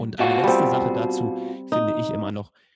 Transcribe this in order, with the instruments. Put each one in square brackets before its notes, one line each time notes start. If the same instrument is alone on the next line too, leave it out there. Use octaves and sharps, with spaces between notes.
[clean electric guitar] B2 F4 F#4
[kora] G3 C4
D#4